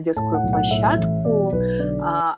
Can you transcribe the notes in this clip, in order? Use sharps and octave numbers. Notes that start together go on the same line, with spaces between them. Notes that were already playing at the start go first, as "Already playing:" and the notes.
A2 A5
F#5
B1
F#5
A2 E5
A1
B2 D5
B1 B4
D3 D5